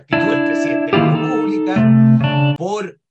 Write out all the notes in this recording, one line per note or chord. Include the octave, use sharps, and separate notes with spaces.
D4 E4
D#3 A#3 E4 F4 G4
D#4 A4
C3 A3
C#3 D4